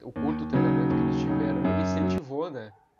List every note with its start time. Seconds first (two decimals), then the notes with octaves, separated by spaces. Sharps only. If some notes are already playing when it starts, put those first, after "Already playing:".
0.16 D#2
0.53 C#3 F#3 D#4
0.90 D#2
1.28 C#3 F#3 D#4
1.65 F#2
2.02 F#3